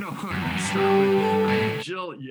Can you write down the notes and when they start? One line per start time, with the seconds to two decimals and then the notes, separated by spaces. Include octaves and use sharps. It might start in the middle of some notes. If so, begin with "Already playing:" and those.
0.31 F#2
0.42 E2
0.53 F#2
0.64 G2
0.75 G2 G4
1.21 A4
1.48 B2
1.56 A2